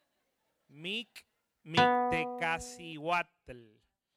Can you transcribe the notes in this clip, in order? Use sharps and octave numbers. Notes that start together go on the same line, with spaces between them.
B3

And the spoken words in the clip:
Mic Mictecacihuatl.